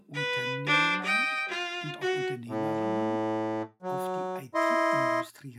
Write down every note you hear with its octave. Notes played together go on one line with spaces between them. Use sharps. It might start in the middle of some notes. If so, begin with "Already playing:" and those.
B4
D4 C5
D#5 G5
F4
F#4
A2
F#3
E4 D#5 C6